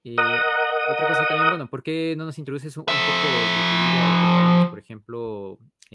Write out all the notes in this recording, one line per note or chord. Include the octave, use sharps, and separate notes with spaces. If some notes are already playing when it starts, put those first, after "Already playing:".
A#4 D#5 F#5 D#6
F3 E5